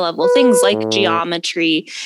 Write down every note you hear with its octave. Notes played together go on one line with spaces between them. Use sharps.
B4
A2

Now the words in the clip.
level things like geometry